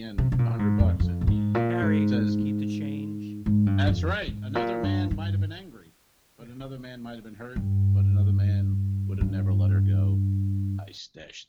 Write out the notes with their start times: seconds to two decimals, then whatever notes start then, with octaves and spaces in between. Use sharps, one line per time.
0.18 C3
0.32 C3
0.39 A#2
0.59 G#2
0.79 F2
1.00 F2
1.21 A#2
1.27 G#2
1.55 A#2
1.82 G#2
3.46 G#2
3.66 G2
3.87 F2
4.28 G#2
4.55 A#2
4.83 G2
5.11 G2
7.56 G2
9.21 G2